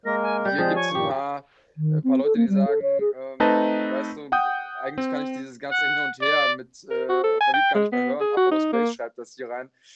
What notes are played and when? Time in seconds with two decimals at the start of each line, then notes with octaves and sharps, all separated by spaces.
0.05 G#3 A#3 A#4 A#6
0.22 G#5
0.45 G3 G6
0.58 F3 G#3 C4 G#4
0.76 C#5 G#5 C#6
0.95 G2 A#2 D#3 G4
1.77 D#3
2.04 C4
2.23 A4
2.36 A#3
2.49 G3
2.67 A4
2.82 C#5
3.00 G#4
3.40 A3 C4 D#4 B4 D#5 A5
4.32 F#5 G5 D#6 G6
4.98 C4
5.72 F#5
6.21 D5
6.91 A#4
7.09 F#4
7.24 A4
7.41 G#5
7.54 G5
7.75 G#3
7.92 B3
8.21 G#4
8.37 F#4
8.51 D#4
8.73 A#3